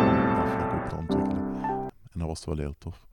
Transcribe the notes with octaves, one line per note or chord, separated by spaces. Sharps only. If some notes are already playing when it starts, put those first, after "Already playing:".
Already playing: B1 A2 G3 C4 A4 A5
C2 C3 G3 D4
A5
G4 G5